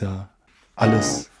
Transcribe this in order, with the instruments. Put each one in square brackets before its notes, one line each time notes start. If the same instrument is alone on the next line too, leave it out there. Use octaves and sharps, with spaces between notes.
[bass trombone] C#2 [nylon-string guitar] A#2 D3 [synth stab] C#5 F#5 [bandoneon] D#5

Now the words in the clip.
ja alles